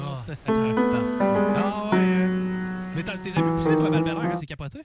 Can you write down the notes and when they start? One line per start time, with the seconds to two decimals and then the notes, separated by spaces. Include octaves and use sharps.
0.48 A3
0.77 B3
1.20 G3
1.35 G#3
1.49 G#3
1.92 F#3
3.36 E3
3.65 D#3
3.95 E3
4.24 F3